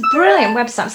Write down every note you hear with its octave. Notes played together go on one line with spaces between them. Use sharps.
E6
D5
D#5
A5